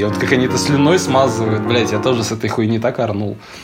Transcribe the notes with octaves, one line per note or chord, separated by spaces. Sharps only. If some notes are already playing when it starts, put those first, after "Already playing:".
Already playing: D#3 E3 C5
F#2
D#3
F#2 A#4
F#2
A4
F#2
G#2 A#4
F3 A4
G#2 G4
G#2 F4
G#2 F#4
F4
F3
F#4